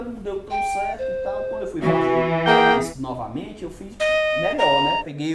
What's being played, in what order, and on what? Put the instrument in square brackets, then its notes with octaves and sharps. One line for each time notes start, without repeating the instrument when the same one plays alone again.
[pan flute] G5
C5
[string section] E3 [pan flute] F#4
[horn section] A#3 F#5 G5 [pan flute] G#4
[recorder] D#5
A#5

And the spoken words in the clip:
não deu tão certo e tal. Quando eu fui fazer isso novamente, eu fiz melhor, né? Peguei